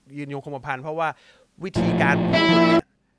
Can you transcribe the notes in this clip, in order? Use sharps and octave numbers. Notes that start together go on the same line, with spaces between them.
A#1 A2 F3
E4
F3 A#3